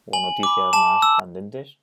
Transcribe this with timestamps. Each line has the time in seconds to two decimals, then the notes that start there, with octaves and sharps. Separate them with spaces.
0.13 G#5 F#7
0.43 B5 D6
0.73 A5 E7
1.02 E6